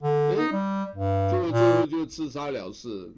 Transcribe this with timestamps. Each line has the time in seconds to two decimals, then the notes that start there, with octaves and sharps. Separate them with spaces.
0.03 D3
0.37 D#4
0.52 G3
0.96 G2
1.48 A#2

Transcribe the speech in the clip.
哎，就最后就自杀了事。